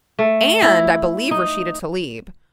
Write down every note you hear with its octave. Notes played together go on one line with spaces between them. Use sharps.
A3
E4
D#4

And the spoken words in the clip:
and I believe Rashida Tlaib